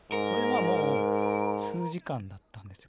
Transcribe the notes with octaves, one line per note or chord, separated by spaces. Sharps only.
G#2 A#4